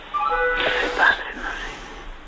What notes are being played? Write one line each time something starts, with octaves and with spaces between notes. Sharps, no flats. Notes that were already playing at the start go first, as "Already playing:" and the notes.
D6
G#5
E6
B4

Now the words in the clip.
No Padre, no sé.